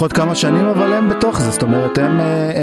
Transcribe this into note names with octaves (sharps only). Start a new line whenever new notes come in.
G3 C4 E4
E3 G#3 C4 E4
C4 F4 G#4 C#5
G#3 B3 E4
E3 A3 D4
C4 F4 G#4
D#3 G#3 C#4 F4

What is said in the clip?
עוד כמה שנים, אבל הם בתוך זה, זאת אומרת, הם, אה,